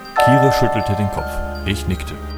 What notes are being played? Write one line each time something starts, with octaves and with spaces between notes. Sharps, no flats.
D5 D#5 F#5 A5 E6 A6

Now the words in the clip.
Kire schüttelte den Kopf. Ich nickte.